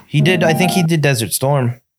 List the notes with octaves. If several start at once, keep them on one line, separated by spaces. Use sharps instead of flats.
A#2 F3 G#3
G5
F5